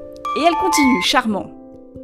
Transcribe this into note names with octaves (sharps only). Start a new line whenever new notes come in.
D6
A5
C6 C7 C#7